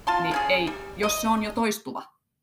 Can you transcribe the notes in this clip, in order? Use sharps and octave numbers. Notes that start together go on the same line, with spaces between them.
F4 A5 C6
D3 C#4 G#4
G3
D#5